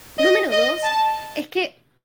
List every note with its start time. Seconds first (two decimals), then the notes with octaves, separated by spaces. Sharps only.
0.19 D#5
0.51 D#5
0.84 A5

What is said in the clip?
Número dos, es que